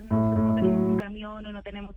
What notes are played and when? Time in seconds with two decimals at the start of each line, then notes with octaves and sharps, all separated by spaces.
0.11 A2
0.36 A2
0.62 F#3